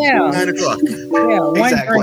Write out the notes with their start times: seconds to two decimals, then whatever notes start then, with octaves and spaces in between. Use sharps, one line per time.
0.13 D4 F#4 B4 D5
1.11 E4 B4 D5 A5 D6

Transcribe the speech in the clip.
Yeah, Nine o'clock. yeah. One exactly.